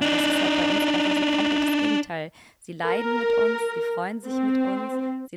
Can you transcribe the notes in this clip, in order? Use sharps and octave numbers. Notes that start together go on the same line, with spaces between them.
D4 D#4
A#4
C4